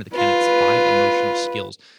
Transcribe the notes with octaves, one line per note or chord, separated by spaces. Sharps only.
F4 B4